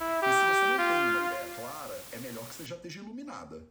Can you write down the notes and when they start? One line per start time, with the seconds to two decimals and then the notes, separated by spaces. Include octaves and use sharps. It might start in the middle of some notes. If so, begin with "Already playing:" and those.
Already playing: E4
0.22 G4
0.78 F4